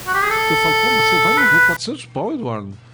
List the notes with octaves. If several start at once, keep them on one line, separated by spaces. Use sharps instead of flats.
F#4
G4
G#4
A4
B4